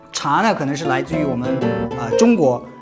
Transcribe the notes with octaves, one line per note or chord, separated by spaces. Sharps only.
F4
E2 F3 E5
C3 E3 C4
F2 A#2 F#3 G3 A#3 A4
C3 A4
A#4 C5